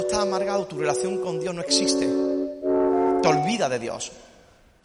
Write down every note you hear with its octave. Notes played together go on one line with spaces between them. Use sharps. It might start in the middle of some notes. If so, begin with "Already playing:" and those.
Already playing: F#4 B4 D5
F#4 B4
C#5
C#4 F#4 A4 C5 D5
C#4 F#4 A4 C5 D#5
F5
F#5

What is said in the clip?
estás amargado, tu relación con Dios no existe te olvida de Dios. O